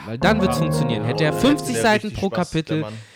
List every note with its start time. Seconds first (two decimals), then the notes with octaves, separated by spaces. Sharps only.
0.21 D#2 C5
0.39 D#2 C#5
0.56 D#3 C5
0.73 A#3 A#4
0.91 D#3 G#4
1.08 D#3 G#4
1.25 C4 F4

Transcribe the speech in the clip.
Weil dann wird es funktionieren. Ja, Hätte er oh, da hätte 50 der Seiten pro Spaß, Kapitel,